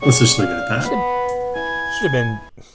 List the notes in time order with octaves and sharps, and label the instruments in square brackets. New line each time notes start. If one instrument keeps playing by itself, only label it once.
[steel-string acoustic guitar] F#2 G#4 D5 [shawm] C#6
[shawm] F5
[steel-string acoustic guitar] B3 [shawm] B5
[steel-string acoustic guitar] E4 [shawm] G#5